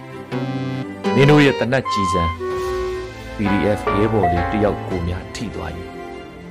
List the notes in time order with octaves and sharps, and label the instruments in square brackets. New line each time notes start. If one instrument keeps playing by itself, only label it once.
[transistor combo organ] C3 [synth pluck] F#3 B3 C#4
[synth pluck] G3 G#3 G4 [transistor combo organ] B4
[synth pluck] C5
[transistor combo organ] A#4
[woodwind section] C6
F#4
[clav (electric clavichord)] B3 C#4 B4
[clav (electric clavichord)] A2 A#4 D5 [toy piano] G#4
[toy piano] F5
[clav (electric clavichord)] C4 C#4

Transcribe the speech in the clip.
မင်းတို့ရဲ့တနတ်ကြီးစံ PDF ရဲဘော်လေးတယောက်ကိုများထိသွားရင်